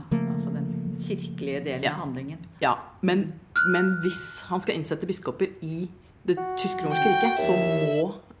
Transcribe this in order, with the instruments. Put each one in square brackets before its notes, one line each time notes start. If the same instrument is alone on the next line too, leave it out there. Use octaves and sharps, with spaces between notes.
[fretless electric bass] C#3 F3 A3 A#3
[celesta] F6 F#6
[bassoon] F#4
[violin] G5
[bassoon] D#2 [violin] E5